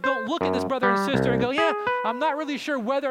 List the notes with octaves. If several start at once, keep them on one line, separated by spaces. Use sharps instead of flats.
C5
F#2
G3
C2
G#4
B4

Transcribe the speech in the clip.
don't look at this brother and sister and go, Yeah, I'm not really sure whether